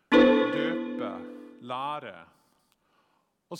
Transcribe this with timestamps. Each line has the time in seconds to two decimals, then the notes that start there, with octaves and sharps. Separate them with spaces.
0.12 B3 D4 E4 A4 B4 C5